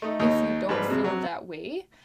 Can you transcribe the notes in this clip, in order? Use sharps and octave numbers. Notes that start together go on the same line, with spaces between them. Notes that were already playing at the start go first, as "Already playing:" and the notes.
A3 D#4
D#2 D#4 C#5 D#5
G#2 F3 G3 B4
F2 C3 G#3
C3 F#3